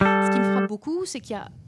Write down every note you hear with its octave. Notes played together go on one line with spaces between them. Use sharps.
G3 A4